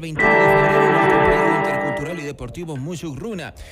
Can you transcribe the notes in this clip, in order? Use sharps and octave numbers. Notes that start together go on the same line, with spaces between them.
D3 E3 G3 E4 G4 A5 A#5 B6